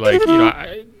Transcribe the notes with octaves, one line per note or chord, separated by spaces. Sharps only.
C5
F#4
A4
E4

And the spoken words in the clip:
Like, you know, I,